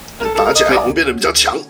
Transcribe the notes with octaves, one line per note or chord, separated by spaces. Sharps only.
A#4
A4
A4
A#4
D#5
D5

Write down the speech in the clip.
打起来好像变得比较强。